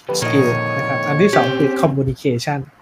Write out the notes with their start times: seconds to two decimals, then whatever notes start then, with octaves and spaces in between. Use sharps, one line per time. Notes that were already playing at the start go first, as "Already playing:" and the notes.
0.09 F2 D3 G4 B4
0.22 A#2 D#3 C#5 D#5
1.33 C4 C#4 G4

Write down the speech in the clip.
skill นะครับ อันที่2คือ communication